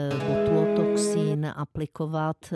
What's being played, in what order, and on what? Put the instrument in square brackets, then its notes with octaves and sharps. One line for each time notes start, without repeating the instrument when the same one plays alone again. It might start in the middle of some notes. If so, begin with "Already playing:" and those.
[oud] D3
[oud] E3 [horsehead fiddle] G#3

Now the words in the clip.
botulotoxín aplikovat,